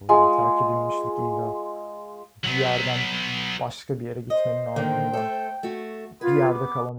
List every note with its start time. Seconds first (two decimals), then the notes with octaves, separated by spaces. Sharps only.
0.09 G#3 F4 G#4 G#5
2.44 F#3 B3
4.30 C5 D#5
4.76 D3 D#3 A#3 G5
5.13 A3 A4
5.63 A3 F#4
6.21 B3 F4 B4 G#6
6.52 D6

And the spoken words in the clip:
burada. Terk edilmişlik illa bir yerden başka bir yere gitmenin ardından bir yerde kalan